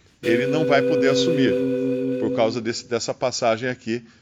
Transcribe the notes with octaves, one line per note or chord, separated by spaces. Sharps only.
C3 B4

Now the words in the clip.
ele não vai poder assumir, por causa desse, dessa passagem aqui,